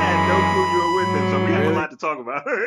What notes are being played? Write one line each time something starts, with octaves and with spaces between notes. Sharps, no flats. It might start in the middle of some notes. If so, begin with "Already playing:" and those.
Already playing: F#2 E3 G#3 B5
G#2 F#3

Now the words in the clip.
I had no clue you were with them, so we have Really? a lot to talk about.